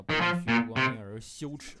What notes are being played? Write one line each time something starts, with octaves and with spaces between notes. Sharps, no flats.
D#3
F3
A#2
C3